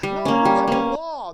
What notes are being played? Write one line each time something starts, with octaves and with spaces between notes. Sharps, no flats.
G3
A#3 C#4
G3
A#3 C#4